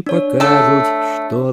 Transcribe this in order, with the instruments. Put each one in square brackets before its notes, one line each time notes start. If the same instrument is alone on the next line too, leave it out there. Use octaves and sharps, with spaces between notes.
[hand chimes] D4 C#5
[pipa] A3 A4